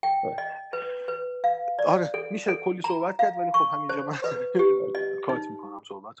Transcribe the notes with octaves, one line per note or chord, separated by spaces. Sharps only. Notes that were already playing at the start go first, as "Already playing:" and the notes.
G5
D#5
B4
B4
F5
D5
A4
A4
A#5
F5
C#6
C5
B4
G4
D#5
D#4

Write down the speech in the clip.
آره. آره میشه کلی صحبت کرد ولی خب همینجا من کات می‌کنم صحبت.